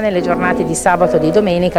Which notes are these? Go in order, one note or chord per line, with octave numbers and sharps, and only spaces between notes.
G#2 A3 B3 C#4 F#4 G#4
G#2 B3 A#4 D5 D#5